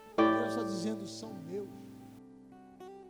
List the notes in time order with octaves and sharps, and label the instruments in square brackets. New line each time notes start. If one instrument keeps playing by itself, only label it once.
[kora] A2 G4 D5 G5